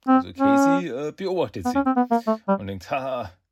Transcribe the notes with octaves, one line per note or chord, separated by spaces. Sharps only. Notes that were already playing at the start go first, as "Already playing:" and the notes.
C4
C#4
B3
C#4
C4
B3
A#3
A3
G3